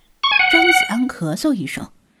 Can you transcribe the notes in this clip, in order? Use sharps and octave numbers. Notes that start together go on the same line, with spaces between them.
C#6
G#5
F#5